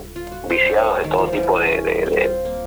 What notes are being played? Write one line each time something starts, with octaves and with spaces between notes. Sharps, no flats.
F4
F#4
C5
D4
C#6
D#3
F3
E3
C#4
C4
F4
A#3